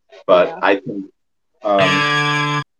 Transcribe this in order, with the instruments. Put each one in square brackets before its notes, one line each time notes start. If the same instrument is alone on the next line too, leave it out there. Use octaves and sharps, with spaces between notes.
[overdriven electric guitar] D3 [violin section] D6 G#6